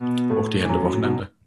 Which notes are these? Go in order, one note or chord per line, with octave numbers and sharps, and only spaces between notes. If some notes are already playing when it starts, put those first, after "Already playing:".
Already playing: B2 B3
A2 A3
E3
F#2 F#3
B2